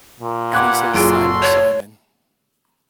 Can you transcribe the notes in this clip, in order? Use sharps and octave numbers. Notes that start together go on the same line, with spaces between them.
A#2
G4 B4 F#5 D6 F#6 G#6
F#1 F4 F#4 G#4 A4 C6 D7
C#5